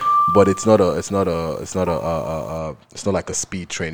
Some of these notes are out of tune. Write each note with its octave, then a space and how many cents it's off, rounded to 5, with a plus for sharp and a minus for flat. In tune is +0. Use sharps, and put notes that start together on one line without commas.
D6 +5
A#5 -30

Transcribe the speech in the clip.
But it's not a. It's not a. It's not a. Uh, uh, uh, it's not like a speed train.